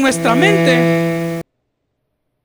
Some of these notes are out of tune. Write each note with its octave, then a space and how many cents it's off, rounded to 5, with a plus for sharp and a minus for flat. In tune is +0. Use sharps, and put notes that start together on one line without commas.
E3 +20